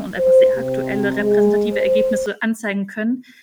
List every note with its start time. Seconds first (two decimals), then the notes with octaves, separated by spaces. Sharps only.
0.19 C5
0.56 C3
1.22 G#3
1.73 C5